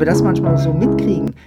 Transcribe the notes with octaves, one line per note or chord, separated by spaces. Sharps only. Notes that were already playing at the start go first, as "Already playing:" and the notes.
Already playing: E2
C#3 G#3 E4
C#2 E5
C#3 G#3 E4